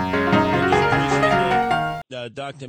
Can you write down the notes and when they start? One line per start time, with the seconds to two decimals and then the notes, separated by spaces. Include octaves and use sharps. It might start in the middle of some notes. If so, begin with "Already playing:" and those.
Already playing: F#2
0.13 G#3 C#4
0.27 F4
0.33 F#2 D#4
0.53 C#3 F4
0.62 F#4
0.72 C#2 G#4
0.82 A#4
0.92 C#3 G#4
1.11 C#2 G#4
1.23 D#5
1.31 F#3 F5
1.51 A#3 F#5
1.63 F#5
1.71 D#3 F5